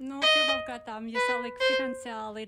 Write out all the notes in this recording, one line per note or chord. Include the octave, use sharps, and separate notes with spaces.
D#5
B4
C5